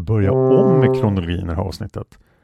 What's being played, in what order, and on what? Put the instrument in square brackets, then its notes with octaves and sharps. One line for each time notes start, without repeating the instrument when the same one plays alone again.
[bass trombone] C3